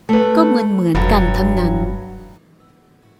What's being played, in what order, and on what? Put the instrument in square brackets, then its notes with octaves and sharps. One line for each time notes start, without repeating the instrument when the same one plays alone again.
[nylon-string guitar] A3 B4
[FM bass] F1 [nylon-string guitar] G2 F#3